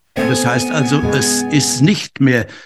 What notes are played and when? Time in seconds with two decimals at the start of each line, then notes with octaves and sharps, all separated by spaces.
0.17 A3 B3 C4 G#5
1.03 F#2 B2 G#3